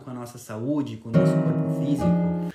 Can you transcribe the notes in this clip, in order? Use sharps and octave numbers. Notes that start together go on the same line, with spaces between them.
D#3 E3 F#3 C4 A#4 C#5
F3 D4 D#4 G#4